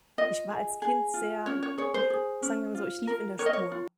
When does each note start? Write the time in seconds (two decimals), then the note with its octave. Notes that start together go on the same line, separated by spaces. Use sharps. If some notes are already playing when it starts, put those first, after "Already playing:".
0.18 F4 D#5
0.50 G#4
0.82 G#4
1.14 F4
1.46 C#4 C#5
1.63 C#5
1.78 G#4 C#5
1.94 C5
2.10 G#4
2.42 C#4
2.75 F4
3.07 A#4
3.39 A#4 C#5
3.46 D#5
3.53 C#5
3.72 F4